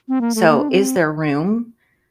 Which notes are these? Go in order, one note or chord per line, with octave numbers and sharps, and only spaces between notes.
C4
A#3
A3
A#3
D4
C4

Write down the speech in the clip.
So is there room